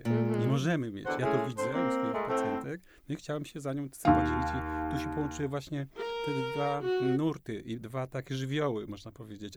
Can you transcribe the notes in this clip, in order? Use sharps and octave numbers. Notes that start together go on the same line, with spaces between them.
A#2
E2 B2 D3 C5 F#5
G#3 A3 C#4 E4 G#4
D3 C4 C5
A#3 C4
A#2 G#3 A3
A2 A3 C4
D#2 F5
A#4
F#4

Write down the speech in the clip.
Mhm. Nie możemy mieć. Ja to widzę u swoich pacjentek, no i chciałem się za nią z tym podzielić i tu się połączyły właśnie te dwa nurty i dwa takie żywioły, można powiedzieć.